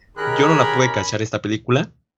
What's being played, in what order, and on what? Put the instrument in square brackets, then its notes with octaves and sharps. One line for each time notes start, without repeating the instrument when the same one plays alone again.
[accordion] D#3 G#4 F#6 [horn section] C#4 B5 [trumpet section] D#4 G4 A#4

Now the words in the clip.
Yo no la pude cachar esta película,